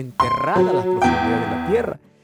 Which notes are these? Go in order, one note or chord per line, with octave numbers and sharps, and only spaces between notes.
C6
F#3
E2 G5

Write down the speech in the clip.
enterrada a las profundidades de la tierra.